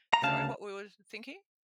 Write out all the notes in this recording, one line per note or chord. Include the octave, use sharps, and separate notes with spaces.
A#5
D2 C#3 F5 A5